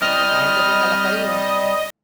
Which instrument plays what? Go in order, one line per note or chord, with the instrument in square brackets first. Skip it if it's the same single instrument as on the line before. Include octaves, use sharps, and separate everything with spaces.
[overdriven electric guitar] G3 C4 [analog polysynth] D#5 [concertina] F6